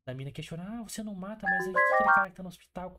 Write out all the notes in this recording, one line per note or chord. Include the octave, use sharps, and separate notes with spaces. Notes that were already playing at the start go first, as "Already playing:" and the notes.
G5 G#6 A6
F#4
C5 D5 C6 G#6 B6
C5 D#5 G5 D6 A#6
G5 A#5 C#6 D6 F6 G6